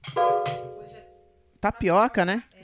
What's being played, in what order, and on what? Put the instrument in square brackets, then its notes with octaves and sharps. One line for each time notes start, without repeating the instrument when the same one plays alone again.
[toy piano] F#4 G#4 A4 B4 D5 F5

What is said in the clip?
Hoje é Tapioca, né?